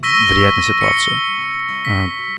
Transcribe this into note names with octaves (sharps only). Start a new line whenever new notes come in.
C#6 E6 A#6 B6 D#7 G7
C#7 G7
B6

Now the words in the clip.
влиять на ситуацию. А,